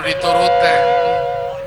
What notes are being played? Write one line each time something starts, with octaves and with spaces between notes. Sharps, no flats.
B4 F5